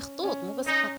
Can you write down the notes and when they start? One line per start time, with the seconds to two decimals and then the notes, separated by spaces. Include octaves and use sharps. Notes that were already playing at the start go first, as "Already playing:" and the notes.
Already playing: C#4
0.24 C#4
0.66 C#4 D#4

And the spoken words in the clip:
خطوط مو بس خط